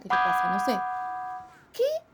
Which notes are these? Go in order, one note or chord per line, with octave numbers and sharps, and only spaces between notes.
F#5 B5 D6 D#6 G6 G#6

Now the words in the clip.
qué le pasa? No sé. ¿Qué?